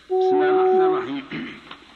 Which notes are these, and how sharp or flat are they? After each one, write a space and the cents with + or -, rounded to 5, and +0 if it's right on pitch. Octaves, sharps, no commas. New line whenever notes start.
F#4 +15